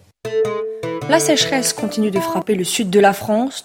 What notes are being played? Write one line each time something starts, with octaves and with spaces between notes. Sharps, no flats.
A3
G#3
E3
D3
E3
D4
E4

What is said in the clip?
La sécheresse continue de frapper le sud de la France.